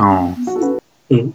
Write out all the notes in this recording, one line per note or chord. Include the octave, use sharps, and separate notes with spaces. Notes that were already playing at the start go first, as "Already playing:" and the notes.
C#4
B3
F#4
A4
E4
C#4 F#4 B4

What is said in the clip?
あうん。